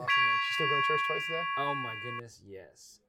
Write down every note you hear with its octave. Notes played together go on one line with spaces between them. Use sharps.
C#6 G#6 B6 D7 F7